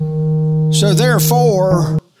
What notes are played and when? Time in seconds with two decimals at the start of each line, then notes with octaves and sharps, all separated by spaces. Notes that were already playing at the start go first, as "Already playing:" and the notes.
Already playing: D#3
1.71 E3
1.77 D#3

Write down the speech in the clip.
So therefore,